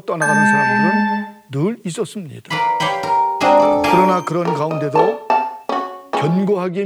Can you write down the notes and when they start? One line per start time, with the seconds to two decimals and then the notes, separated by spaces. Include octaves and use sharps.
0.22 G#3 A5 G6
2.50 A#4 B4 D5 F5 B5
2.80 G4 C#5 F5 G5 B5
3.03 A#4
3.40 G#3 C4 D4 F#4 G#4 A#4
3.60 A4 D5
3.84 F4 A#4 D5 F5 G#5 A5
4.45 D3 A#4
4.71 D#5
4.95 A4 D5 A5
5.30 F5 F#5 A5
5.69 C#4 F#4
6.13 F3 G#3 C#4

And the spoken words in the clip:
떠나가는 사람들은 늘 있었습니다. 그러나 그런 가운데도 견고하게